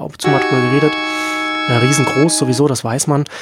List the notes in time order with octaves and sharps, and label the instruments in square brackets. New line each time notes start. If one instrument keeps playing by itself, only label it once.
[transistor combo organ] D#4 G#5 [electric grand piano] F#4 G4 F#5 [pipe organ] C#6 E6 G#6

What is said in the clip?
auch zu mal drüber geredet riesengroß sowieso, das weiß man,